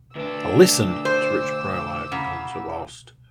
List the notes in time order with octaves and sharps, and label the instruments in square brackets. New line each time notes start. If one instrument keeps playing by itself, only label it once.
[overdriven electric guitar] D2 D4 [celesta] B4 [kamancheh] D6 E6
[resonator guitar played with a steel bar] C5 [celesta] G6
[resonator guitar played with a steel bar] C#3 [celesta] F#5 A#5 B5